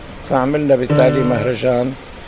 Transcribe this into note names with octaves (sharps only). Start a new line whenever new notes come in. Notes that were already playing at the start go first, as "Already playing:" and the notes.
D3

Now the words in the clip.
فعملنا بالتالي مهرجان